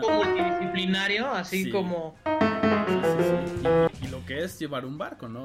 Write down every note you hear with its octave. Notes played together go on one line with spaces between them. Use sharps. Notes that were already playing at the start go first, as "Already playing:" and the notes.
D#4
F#4
F4
D#4
A3
A3
G#3
F#3
E3
F3
E3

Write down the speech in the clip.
equipo multidisciplinario, así Sí. como Sí, sí, sí. Y, y- y lo que es llevar un barco, ¿no?